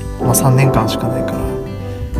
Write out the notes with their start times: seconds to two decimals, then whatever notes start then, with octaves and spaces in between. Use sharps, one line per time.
0.19 C3 F#3 A3 C4 E4
0.61 F#2 F#3 A3 C4 E4
1.03 C3 G3 C4 E4